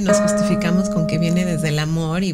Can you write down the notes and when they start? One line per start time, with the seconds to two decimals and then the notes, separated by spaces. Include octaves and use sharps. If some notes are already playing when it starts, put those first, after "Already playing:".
0.09 G#3 D#5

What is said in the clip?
nos justificamos con que viene desde el amor y